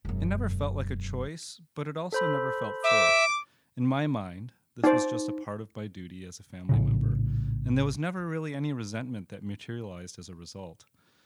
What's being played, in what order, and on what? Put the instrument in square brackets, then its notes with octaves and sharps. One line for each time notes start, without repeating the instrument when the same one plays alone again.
[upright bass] E1 F#2
[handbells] A4 C5 B5
[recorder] E5 [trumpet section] D6
[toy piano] D#4 [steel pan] C5 D5
[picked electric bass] A#1 A2 C#3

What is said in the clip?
It never felt like a choice, but it also never felt forced. In my mind, this was just a part of my duty as a family member, and there was never really any resentment that materialized as a result.